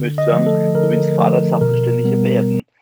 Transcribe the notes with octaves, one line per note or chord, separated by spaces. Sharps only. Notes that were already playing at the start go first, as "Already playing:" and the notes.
Already playing: D3
D#5
F3 A3
A4
D3 A#4
F3 A3
B2 A#4
G3 B3